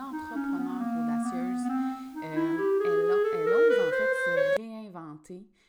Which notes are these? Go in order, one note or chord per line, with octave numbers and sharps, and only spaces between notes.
D#4
C#4
B3
A#3
B3
B3
C4
D#4
E4
G4
G#4
G#4
A4
A#4
B4
C5
C5
C#5